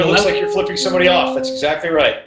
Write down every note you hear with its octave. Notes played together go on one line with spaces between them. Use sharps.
G#4
C4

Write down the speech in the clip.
It looks like you're flipping somebody off. That's exactly right.